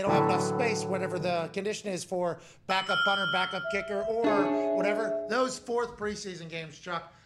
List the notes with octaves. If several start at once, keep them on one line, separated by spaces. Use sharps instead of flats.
A2 D3 E3 F#3 A4 B4
E6
F6
E5
D4 G#4 C#5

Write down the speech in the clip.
don't have enough space, whatever the condition is for backup punter, backup kicker, or whatever, those fourth preseason games, Chuck.